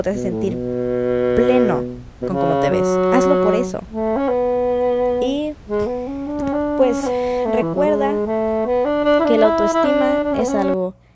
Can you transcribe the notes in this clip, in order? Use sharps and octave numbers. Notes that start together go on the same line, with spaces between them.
B2
A2
A2
B2
B2
C#3
F#3
A3
C#4
B3
G#3
B3
C#4
D4
C#4
D4
C#4
C#4
B3
A3
E3
F#3
G#3
A3
B3
D4
D4
E4
D4
D4
E4
E4
D4
D4
C#4
B3
C#4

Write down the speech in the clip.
Te hace sentir pleno con cómo te ves. Hazlo por eso. Y pues recuerda que la autoestima es algo